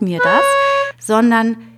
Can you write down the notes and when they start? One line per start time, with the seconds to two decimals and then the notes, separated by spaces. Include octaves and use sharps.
0.19 B4
0.25 C#5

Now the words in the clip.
mir das, sondern